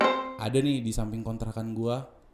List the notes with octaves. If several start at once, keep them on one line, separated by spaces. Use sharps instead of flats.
C4 C5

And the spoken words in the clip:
ada nih di samping kontrakan gua